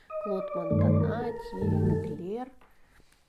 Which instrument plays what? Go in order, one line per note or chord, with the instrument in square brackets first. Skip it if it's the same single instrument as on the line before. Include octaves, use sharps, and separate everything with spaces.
[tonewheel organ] D#5
D5
G2 D#3 A3 D5
C5
D5
A#4
A4
A#4
G2 D#3 A3 A4
G4
A4